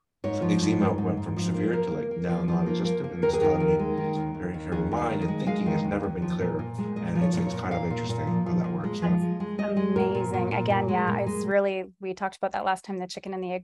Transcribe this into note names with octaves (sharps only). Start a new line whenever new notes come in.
G#2 C#5
F3
G#2
G#2
G#2
G#2
F3
A#3
A#3 A#4
A#3
A#3
F3
F3
A#3
A#3
A#3
D#2 A#4
G#4
D#3 A#4
D#2
G#3
D#3
D#2
D#2
D#2
D#2 G#4
D#2
F5
D#3
D#5
G#3
G#3 F5
D#3
D#2
D#2
F3
A#2
A#2
G#3
A#2 D#5
F3
C#5
A#2
C#5
A#2
A#2 F5
A#2
A#2
F3
F3
A#2
G#3
F3
G#3
G#3
G#3 D#5
G#3
A#2 A#4
A#2
A#2
A#2
A#2
G#3
A#2
G#3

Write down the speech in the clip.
so eczema went from severe to like now non-existent, and it's telling me her her mind and thinking has never been clearer, and it's it's kind of interesting how that works. That's yeah. amazing. Again, yeah, it's really we talked about that last time the chicken and the egg